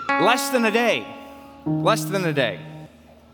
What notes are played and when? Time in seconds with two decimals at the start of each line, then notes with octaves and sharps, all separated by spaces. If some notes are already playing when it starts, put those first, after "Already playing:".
0.09 C#4
1.66 D#3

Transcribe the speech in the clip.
less than a day. Less than a day.